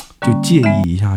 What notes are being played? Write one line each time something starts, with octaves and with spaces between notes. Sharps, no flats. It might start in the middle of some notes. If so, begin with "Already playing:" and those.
D3 G3 A#3 C#4
C#3 E3 G#3 B3 E5